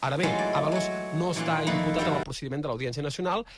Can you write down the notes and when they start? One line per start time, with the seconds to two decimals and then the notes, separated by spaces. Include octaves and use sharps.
0.23 E3 F#3 G#3 A3 C#4 F4
0.39 D5
0.72 F#3 C#5
1.35 A#2 E3 D4 F4
1.67 F2 D#3 A3 A#3 B4
1.98 G2 G3 F#4 A4 G5